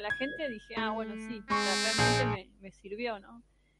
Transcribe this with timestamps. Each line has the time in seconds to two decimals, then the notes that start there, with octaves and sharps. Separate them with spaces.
0.10 G#6
0.77 A3
1.50 G#3 C4 C#6
1.98 A#1 G#4 G6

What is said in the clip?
la gente, dije, ah, bueno, sí, realmente me, me sirvió, ¿no?